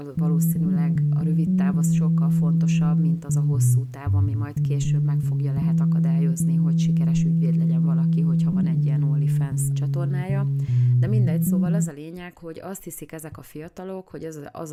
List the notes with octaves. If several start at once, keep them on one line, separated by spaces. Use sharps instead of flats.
E3
E3
F#3
E3
D3
E3
F#3
E3
D3
B2
G2
A2
D3
C#3
D3
C#3
D3
E3
E3
F#3
E3
D3
C#3
C#3
B2
B2
E3
F#3
E3